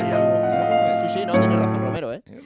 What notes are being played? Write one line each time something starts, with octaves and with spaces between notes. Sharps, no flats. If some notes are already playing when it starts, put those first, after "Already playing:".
Already playing: A2 F3 A3 F5
D#5
F#5
F5
D#5
F5
A2 F#3 A3 C#5